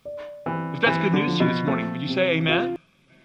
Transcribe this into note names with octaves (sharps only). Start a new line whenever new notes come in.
D5
E3 C4
E3 C4
D3
F3
B2
A3 C4
C3
F4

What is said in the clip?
If that's good news to you this morning, would you say amen? amen?